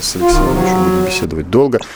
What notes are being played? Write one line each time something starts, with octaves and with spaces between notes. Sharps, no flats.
F4
D#3
C3
F#3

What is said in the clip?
С Алексеем мы еще будем беседовать долго.